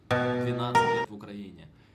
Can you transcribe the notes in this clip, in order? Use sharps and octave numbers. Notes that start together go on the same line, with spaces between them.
B2
A#4